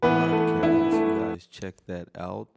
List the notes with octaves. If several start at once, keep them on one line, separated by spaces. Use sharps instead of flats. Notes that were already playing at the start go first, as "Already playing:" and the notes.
E3 B3 B4
A3
E4
A3